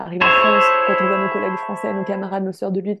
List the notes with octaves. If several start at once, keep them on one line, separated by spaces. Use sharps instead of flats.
E4 G#4 A4 C5 C#5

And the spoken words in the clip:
arrive en France, quand on voit nos collègues français, nos camarades, nos sœurs de lutte